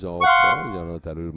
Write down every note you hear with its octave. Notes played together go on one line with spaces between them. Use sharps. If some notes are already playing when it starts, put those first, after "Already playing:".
F5 F#5 C6 C#6